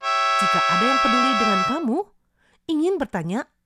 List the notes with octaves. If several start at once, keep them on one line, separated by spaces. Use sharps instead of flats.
G4 C#5 E5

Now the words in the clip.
Jika ada yang peduli dengan kamu, ingin bertanya,